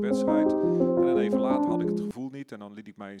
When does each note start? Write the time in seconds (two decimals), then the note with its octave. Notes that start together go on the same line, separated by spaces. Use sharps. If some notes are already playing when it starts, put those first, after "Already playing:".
Already playing: G#3
0.11 C4
0.27 D#4
0.46 G4
0.63 F3
0.80 C4
0.97 F4
1.15 G#3
1.33 C4
1.50 D4
1.67 F3
1.84 G#3